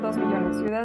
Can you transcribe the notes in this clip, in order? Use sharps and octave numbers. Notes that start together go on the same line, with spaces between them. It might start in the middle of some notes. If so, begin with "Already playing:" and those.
Already playing: F3 A3 D4 F#4
F3 A3 D4 F#4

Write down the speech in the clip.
2 millones. Ciudad